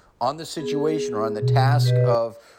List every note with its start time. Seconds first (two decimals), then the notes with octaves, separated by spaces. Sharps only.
0.58 B3 G#4
1.42 B2
1.83 G4 B4 D#5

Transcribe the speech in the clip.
on the situation or on the task of,